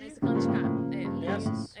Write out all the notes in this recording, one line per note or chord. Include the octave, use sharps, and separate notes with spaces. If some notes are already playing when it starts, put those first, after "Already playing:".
A2 C#3 F3 A#3
G2
A2
A2
G2
G2
A2